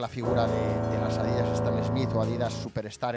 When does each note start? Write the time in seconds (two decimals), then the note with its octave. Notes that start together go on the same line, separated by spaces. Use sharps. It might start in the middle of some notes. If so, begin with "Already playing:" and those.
0.22 A1 E2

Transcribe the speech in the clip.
la figura de, las Adidas Stan Smith o Adidas Superstar,